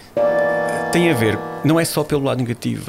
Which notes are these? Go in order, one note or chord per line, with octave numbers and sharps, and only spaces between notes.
B2 E3 A#3 D5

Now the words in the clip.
Tem a ver, não é só pelo lado negativo,